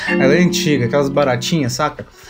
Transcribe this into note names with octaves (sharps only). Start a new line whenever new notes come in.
F#3 A3 D4 F4 C5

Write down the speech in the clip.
Ela é antiga, aquelas baratinhas, saca?